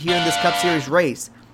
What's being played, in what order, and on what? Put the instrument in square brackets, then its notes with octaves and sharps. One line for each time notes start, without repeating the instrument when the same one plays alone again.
[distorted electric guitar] D4 B4 [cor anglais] F5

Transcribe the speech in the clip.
here in this Cup Series race.